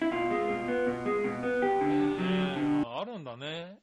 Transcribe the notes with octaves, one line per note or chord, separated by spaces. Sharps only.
E4
B2 F4
G#3
B2
B3
B2
G#3
B2
B3
D#2 G4
D3
D#2
F#3
D#2
D3